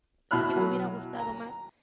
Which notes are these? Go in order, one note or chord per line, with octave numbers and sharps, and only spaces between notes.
B2 E4 B5 F6 F#6
F#3
A#5